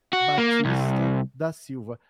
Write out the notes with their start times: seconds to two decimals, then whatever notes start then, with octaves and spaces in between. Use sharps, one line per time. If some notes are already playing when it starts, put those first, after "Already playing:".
0.13 F#4
0.38 A#3
0.65 C2